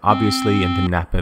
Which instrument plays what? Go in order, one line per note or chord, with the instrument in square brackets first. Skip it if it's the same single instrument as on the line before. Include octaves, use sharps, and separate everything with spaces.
[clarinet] C4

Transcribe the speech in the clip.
obviously in the Napa